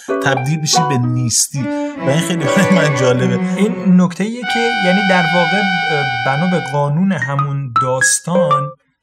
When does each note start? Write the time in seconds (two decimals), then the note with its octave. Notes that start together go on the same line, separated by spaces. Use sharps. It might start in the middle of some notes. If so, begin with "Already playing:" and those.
0.08 C#4 G4 B4 E5
0.37 G5
0.73 F#4 B4 F#5 B5
1.03 D#4
1.58 D4
1.97 E3 C#4 E4
2.38 D4 G4 B4 C#5 D5
3.17 F3 F#3
4.43 F#5 G5
7.22 A#6
7.39 D#6
7.76 E6
8.01 G#6
8.35 C5
8.51 D6